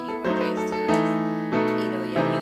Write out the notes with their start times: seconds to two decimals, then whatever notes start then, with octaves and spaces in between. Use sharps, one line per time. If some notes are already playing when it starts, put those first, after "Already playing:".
Already playing: B3 E4
0.08 A4
0.24 F#3 A3 D#4 C5
0.36 C5
0.41 B4
0.57 A4
0.72 A4
0.88 E3 A3 D#4
1.52 B2 A3 D#4 A4
2.16 C3 E3 A3 C4 D#4